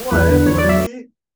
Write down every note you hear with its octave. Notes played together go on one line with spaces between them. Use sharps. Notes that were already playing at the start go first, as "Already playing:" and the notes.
E2 B4
D3
E2 C#5
D5
F#3
E5